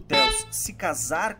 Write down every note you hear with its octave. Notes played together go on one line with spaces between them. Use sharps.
A4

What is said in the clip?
Teos se casar